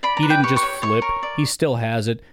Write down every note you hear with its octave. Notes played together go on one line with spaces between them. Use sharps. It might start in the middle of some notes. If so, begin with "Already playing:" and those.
D5 B5
A#5
B4
G5
G4 C#6
C#6
C#5
C#5 C#6
A#4
D5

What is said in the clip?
He didn't just flip, he still has it.